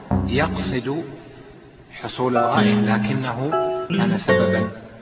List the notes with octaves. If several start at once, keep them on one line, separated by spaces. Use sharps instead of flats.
C2 F#2
D5 F5 F#5 E6
A#2 G#3
F#4 E5 G#5 E6
E3 F3 G3
G2 F#3 A4 C5 C#6 A#6